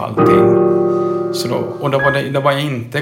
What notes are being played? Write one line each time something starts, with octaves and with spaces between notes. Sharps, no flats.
A#2 D#3 F#3 D4 G4 D#6
G#6